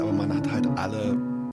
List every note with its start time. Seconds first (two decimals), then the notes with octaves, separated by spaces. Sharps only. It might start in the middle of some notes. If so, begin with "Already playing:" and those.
Already playing: E3 E4
0.10 D3 D4
0.30 D4
0.41 C#4
0.53 B3
0.66 C#3 C#4
1.04 B2 B3